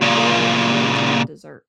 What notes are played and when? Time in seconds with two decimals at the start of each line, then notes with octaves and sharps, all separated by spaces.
0.01 A#2 C#3